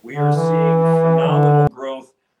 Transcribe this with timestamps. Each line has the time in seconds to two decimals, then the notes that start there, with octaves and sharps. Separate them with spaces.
0.13 D3
0.35 E3
1.26 D3